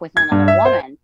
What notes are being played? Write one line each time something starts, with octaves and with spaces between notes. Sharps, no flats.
G#6
G2
E5
C5